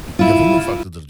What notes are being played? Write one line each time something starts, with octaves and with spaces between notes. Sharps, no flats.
E4 F4